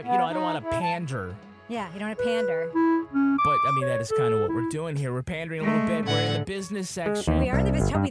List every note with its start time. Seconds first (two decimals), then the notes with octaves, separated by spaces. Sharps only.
0.04 B3
0.29 D#4
0.62 E4
0.82 A5
2.19 B4
2.75 E4
3.13 C#4
3.38 D6
3.82 C#5
4.11 A4
4.49 E4
5.58 G#3 A3
6.05 A2 D3 A4 F#5 G#6
7.06 G#3
7.27 D#2
7.53 C2
7.80 G1
7.95 G2